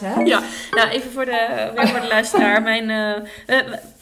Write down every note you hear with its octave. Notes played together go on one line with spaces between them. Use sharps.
A#3 E4 D5 C#7
G#4 A4 C#6 G6
A5
C5 G5 G#5 C#6 F6
F#5
A#3 C#4 F#4 G5 G6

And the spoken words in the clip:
hebt? Nou, even voor de, weer voor de luisteraar. Mijn, eh, eh,